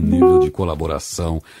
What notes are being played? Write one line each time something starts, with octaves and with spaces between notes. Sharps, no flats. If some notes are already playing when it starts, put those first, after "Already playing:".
G#3
C4
F#4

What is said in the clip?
nível de colaboração